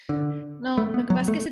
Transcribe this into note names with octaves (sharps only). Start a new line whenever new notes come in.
D3
A3
B3
F#3
A3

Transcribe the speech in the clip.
No, lo que pasa es que se